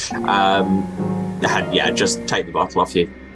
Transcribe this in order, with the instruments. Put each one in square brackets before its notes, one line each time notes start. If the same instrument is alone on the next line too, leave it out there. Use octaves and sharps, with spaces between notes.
[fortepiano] A#2 F3 F#5
F5
F#5
F#2 F3 G#5
G#2 D#3 F#3
F#2 D#3 F#3
F5
D#5
D5
A#2 F3 A#4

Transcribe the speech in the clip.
Um, and yeah, just take the bottle off you,